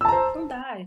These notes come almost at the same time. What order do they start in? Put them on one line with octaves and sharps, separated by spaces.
E6 A5 A#5 C5